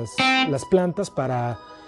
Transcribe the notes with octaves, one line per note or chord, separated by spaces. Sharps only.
C4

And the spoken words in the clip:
las, plantas para